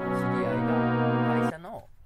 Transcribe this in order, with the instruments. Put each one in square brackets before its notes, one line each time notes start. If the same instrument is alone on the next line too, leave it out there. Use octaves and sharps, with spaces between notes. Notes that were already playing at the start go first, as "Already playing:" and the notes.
Already playing: [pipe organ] B2 F#3 C#4
B2 A#3 D#4 B4